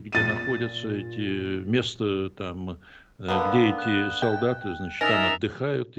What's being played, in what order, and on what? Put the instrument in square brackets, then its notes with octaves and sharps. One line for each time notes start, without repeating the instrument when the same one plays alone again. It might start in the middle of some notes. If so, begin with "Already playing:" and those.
[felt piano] A#2 A6 D#7
[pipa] D3 A#3 B3
[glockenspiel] F#6 E7
[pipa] G5
[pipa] C#4 [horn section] D#4 A#4 E5 [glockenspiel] A6 A#6 F7